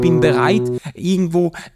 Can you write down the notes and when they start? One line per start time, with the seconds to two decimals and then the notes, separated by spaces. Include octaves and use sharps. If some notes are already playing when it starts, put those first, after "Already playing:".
Already playing: B2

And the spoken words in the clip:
bin bereit, irgendwo